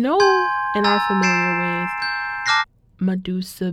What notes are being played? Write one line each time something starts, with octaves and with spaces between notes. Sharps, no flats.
G#5 C6 G6 G#6
G#5 A#5 E6 A6
G6 A6 C7 D7 E7
G6
A5 D6 F6 F#6 A#6 C7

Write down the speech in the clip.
know and are familiar with Medusa